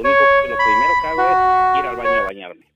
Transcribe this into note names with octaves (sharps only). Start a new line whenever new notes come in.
C#5
B5
F#4
C#5